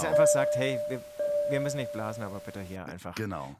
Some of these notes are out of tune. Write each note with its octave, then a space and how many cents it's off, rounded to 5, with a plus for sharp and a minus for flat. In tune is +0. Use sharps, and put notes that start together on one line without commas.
D5 +20
D5 -5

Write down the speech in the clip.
sie einfach sagt, hey, wir, wir müssen nicht blasen, aber bitte hier einfach Genau.